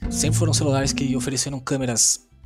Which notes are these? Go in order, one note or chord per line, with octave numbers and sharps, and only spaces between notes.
F3 A#3
A2
C3
A3 B3